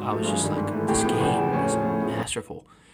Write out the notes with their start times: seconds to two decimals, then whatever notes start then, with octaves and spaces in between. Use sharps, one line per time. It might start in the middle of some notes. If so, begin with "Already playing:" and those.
Already playing: G#2 F#4
0.08 F3 A3
0.25 G2 G#4
0.40 D#3 G3
0.57 G#2
0.72 E3 A3
0.88 A2 G4
1.04 F3 G#3 B3
1.21 E2
1.37 C#3 F3
1.53 A2 C#4
1.69 F3 A3
1.84 A2
2.01 F3 G#3 B3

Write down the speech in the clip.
I was just like, this game is masterful.